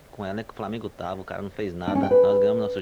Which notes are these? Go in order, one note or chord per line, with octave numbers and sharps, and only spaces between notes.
D4
C#4
G5
B4